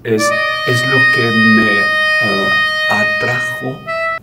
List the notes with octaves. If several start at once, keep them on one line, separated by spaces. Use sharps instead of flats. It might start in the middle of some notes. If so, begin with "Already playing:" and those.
D5
D#5
E5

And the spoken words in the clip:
es, es, lo que me uh, atrajo